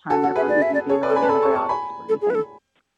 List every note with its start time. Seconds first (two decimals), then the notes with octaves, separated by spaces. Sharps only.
0.10 F#4 A4 G#5
0.23 F#4 A4 F#5
0.36 G#4 B4 E5
0.49 D5
0.62 E5
0.74 D5
0.89 G#4 A4 C#5
1.03 B4 D5
1.09 A4
1.15 G#5 B5
1.21 B4 A5
1.29 A4 G#5 B5
1.42 A5 C#6
1.55 A5 C#6
1.69 G#5 B5
2.09 A4
2.22 G#4
2.30 B4
2.35 A4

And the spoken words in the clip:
time ever even being on antibiotics for anything.